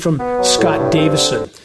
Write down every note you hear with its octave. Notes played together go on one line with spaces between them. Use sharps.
B3
F#3
A2
G2
C4
D3